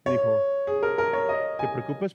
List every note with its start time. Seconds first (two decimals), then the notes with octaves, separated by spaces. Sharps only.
0.06 C#5
0.67 G#4
0.83 A#4
0.98 A#4
1.13 C#5
1.29 D#5
1.59 G#5